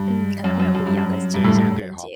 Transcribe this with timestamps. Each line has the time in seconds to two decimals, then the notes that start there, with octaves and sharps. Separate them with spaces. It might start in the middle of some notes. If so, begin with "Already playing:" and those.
Already playing: G2
0.44 F#2
0.60 F#2
0.75 F#2
0.86 G2
0.98 F#2
1.34 G2
1.44 A2
1.49 G2